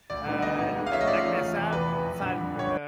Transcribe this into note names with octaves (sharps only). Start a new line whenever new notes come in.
D2 D5
D3 G3 B3 D#4
D2 D#5
D3 G3 B3 D#4
G#2
F5
F3 A3 C#4 E5
D#5
G#2 D5
F3 A3 C#4
E2
C3 E3
E2 B4
C3 E3
F2
D3 G3
F2
D3 G3 C#5